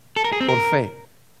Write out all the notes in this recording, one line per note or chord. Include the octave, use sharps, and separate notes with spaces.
A4
A#4
G#4
C4
A#4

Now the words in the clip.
por fe.